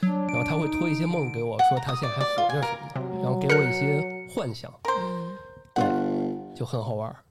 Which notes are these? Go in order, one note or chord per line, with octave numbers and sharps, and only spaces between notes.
F#3 D4
D7
D#4
D3
F#5
A#5
D#6
D5
D5
F4
G#5
A#4
C3 F#3
A#4 F6 F#6 C#7
A#4 C5
G1 F4 F#4 F#5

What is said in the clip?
然后他会托一些梦给我，说他现在还活着什么的，然后给我一些幻想，嗯对，就很好玩儿。